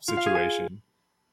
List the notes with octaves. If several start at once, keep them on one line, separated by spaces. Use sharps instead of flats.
F4
F5
G#4
G#5